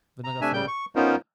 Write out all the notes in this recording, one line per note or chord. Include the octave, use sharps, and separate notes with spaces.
A#5
C3 A3 D4 E5 G#5
C#3 G3 G5 G6
C#6
B3 C#4 D#4 F4 A#4 C5